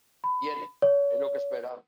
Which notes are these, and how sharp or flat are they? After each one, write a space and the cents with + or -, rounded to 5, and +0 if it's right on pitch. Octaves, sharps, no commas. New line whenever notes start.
B5 +20
C#5 +35